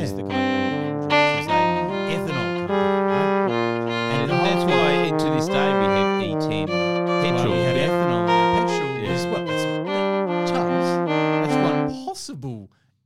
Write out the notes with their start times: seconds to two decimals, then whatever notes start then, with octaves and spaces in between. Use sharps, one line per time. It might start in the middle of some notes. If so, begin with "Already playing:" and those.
Already playing: G2
0.30 C4
0.70 D3
1.10 D4
1.49 F3 D#4
1.89 G3 F4
2.29 F3 F4
2.69 G3 G#4
3.09 G#4
3.48 A#2 F4
3.88 F4
4.28 F3 G4
4.68 G#4
5.08 D#3
5.48 G3 C5
5.88 D5
6.28 D#3
6.68 F3 D5
7.08 D5
7.47 F3 C5
7.88 F3
8.28 A#4
8.68 G#4
9.07 F3 C5
9.47 D#3 C5
9.87 G3 D4
10.27 F3 D4
10.67 C4
11.06 D#3 D4
11.47 D3 C4